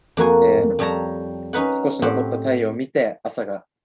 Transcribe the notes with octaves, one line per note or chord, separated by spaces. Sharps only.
F2 A#3 F#4 G#5
F2 G3 C#5 A5 A#5
C#4 D#4 B4 F#5
A2 C4 G4 F#5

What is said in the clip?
で、少し昇った太陽を見て朝が